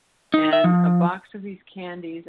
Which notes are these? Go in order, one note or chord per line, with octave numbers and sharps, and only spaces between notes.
D#4
E5
F3